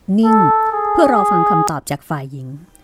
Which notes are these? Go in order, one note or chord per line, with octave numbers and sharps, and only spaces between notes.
A4
G#4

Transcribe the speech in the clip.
นิ่งเพื่อรอฟังคำตอบจากฝ่ายหญิง